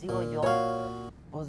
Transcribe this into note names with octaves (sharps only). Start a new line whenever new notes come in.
A#2
A#2 F#4 C#5 F5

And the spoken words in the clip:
digo yo, pues